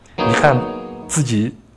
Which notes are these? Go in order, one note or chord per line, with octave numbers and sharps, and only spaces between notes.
F#3 A#3 B3 D#4 G#4 C#5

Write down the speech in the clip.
一看自己